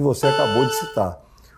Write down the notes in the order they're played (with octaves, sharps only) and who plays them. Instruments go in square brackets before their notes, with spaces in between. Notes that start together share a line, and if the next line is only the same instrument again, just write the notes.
[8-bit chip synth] A4 F#6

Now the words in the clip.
você acabou de citar.